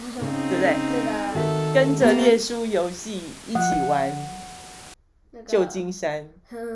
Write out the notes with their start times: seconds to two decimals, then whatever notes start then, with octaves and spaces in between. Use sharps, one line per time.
0.21 C#3 C4 D#4
1.34 D#3 F#4 A4 E5
2.01 A#3 B3 G4
3.55 F3 F4 F#5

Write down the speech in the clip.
对不对？那个跟着列书游戏一起玩旧金山，